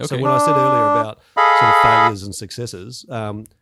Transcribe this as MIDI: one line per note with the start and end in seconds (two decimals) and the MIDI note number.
0.25 1.01 62
1.37 2.07 68
1.37 2.07 69
1.37 2.07 75
1.37 2.07 77
1.37 2.07 83